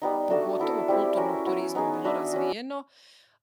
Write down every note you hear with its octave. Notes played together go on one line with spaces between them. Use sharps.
G3 B3 D#4
A3 D4 F#4 A4
B3 E4 A4
G3 C4 E4 G4
C#4 F#4 A#4
F#3 B3 E4
B3 D#4 G#4
D4 F#4 B4 E5
C#4 F#4